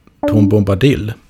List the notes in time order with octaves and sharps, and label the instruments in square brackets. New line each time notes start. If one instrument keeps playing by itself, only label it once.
[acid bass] D4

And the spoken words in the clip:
Tom Bombadil